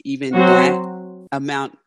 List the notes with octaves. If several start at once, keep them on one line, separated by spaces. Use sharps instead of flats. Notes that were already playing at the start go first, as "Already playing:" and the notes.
F#3 C4 F#4 C5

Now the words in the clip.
even that amount